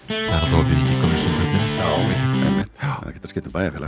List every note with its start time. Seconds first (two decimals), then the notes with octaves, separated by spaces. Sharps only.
0.10 A3
0.28 E4
0.46 C3
0.66 C3
0.84 G3
1.03 A#3
1.21 D3
1.39 D3
1.59 A3
1.77 E4
1.96 C3
2.15 C3
2.33 G3